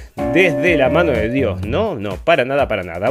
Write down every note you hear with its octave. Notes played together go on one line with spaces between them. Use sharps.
C#4 F4 D5 F#5
E2 D#4
F#2